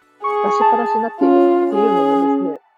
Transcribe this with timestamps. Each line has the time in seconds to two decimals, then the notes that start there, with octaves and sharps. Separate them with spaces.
0.24 G#4 C#6
0.61 A5
1.21 C#4 F4
1.73 G#4